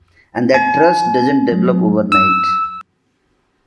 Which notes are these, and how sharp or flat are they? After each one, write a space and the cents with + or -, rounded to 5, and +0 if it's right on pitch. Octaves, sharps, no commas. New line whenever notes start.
G#5 +40
F#3 -30
E6 -10